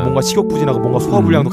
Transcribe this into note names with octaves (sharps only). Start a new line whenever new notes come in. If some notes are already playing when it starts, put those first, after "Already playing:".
Already playing: A4
F#3
F#3
A3
E4 A4
E4 G4
E4
F#4
D#3
E4
B3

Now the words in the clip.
뭔가 식욕부진하고 뭔가 소화불량도 음.